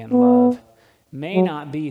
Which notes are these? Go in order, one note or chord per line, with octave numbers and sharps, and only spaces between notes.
B3
F#3